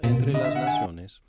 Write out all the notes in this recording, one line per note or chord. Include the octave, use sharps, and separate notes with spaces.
A#2
B2
C3
C#3
D3 D#5
E5
F#5
G#5